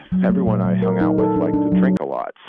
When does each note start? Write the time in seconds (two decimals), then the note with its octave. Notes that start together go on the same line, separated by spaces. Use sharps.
0.12 F#3
0.29 A3
0.47 A#2
0.65 F#3
0.82 A#4
1.01 D#4
1.18 A4
1.36 D4
1.53 D4
1.72 F#3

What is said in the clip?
everyone I hung out with liked to drink a lot.